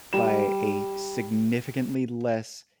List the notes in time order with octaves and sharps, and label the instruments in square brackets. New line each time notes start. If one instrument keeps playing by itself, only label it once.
[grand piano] G3 E7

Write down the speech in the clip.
by a significantly less